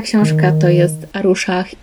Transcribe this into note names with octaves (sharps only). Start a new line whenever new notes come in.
D#3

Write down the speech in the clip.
książka to jest Ruszach